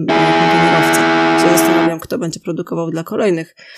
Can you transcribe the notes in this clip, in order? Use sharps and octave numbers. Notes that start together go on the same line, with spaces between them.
E4 G#4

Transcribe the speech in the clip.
kontenerowca. Się zastanawiam, kto będzie produkował dla kolejnych